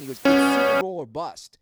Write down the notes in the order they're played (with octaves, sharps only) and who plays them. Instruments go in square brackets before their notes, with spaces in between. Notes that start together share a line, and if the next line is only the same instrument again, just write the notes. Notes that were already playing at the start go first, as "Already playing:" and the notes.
[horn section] B2 G3 B3 [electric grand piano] C#4